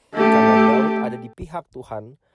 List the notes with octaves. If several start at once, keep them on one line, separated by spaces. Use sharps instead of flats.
A3 G4